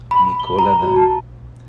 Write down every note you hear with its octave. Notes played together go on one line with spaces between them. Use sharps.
B5
G7
A#5
F#4
A5